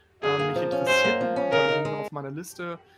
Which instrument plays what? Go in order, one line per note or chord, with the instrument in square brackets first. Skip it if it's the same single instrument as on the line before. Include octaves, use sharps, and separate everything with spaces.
[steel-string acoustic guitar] F#2 [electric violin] G#4
[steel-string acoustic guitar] A#3
F3
C#4
[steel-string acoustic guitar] F#2 [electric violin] C5
[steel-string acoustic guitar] A#3
F3
C#4
[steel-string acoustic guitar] C#3 [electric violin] A#4
[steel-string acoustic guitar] D#4
G#3